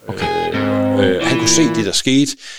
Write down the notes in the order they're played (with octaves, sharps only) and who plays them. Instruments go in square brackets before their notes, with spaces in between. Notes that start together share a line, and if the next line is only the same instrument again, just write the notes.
[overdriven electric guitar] G#4
[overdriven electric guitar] G#2 [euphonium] C4
[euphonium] A#2 [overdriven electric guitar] E3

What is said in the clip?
Okay. Øh, øh, han kunne se det, der skete